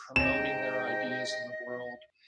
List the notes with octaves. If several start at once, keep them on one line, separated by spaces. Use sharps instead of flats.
G#2 C3 C4 C#5 D#5 G5 E7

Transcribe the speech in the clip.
promoting their ideas in the world,